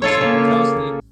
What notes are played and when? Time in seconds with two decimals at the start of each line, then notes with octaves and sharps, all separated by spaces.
0.02 F4 A4 C#5
0.21 C#3 A#3